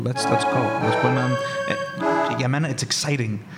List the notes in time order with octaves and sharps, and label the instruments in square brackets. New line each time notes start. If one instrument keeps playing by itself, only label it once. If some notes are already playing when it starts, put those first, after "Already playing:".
[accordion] A2 D3 C#4 G#5
E3 G3 D#4 A4 G5
C#5 G6
D4 E4 G#4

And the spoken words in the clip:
Let's, let's go. Ας πούμε, ε, για μένα it's exciting.